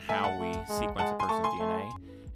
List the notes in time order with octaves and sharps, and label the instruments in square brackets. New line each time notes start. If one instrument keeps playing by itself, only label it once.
[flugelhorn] A3 [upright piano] E5 G#5
[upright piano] F#5 A5
[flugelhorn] A3
G#3
[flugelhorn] G#3 [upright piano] F#5 A5
[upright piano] G#5 C6
[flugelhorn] A3 [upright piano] A5 C#6
[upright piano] G#5 C6
[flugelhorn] A3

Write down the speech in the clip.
how we sequence a person's DNA,